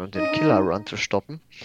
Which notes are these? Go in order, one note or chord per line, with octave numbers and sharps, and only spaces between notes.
D#4 D#5
C#4
D#4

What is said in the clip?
und den Killer-Run zu stoppen.